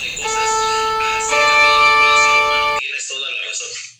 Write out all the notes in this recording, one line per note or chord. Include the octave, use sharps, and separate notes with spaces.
A4
A4 D5